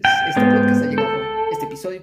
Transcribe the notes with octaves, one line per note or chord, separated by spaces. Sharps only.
G5
G#2 G#3 B3
A4